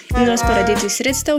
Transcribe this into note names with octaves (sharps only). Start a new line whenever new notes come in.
B3
F#3
A#3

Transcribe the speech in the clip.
in razporeditvi sredstev